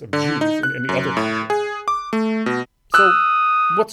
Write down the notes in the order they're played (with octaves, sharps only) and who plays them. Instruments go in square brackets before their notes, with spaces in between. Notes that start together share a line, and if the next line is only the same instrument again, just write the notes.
[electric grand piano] D3
D#4
F#6
F#2
A2
G#4
D6
A3
B2
[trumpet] D#6 [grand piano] E6 F#6